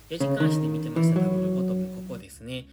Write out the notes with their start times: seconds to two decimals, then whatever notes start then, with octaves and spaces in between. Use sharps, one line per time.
0.20 C#3
0.40 D#3
0.96 E3
1.16 F#3